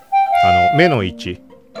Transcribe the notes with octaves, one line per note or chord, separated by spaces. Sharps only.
G5
F5